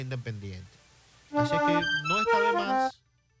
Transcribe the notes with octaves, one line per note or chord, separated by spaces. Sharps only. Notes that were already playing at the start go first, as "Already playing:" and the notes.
D4
D4
G6
E6
A#4
F4
C4